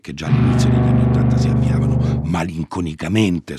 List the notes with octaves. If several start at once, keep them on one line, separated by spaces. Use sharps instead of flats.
D2 B2